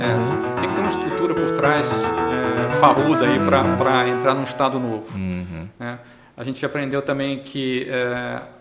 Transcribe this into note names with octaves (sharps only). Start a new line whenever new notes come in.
F#2 F#4
F#2
A2
B2
F#2
A2
F#2
E2
F#3 A4
E3
D3
B2
A2
E2
E2
A2
B2
D3 B4
B2 D4
A2 D4
E4
D3 D4
E3 E4
D3 F#4
A2
B2 E4
F#4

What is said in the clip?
É, uhum. Tem que ter uma estrutura por trás é, parruda aí uhum. para entrar num estado novo. Uhum. Né. A gente aprendeu também que é,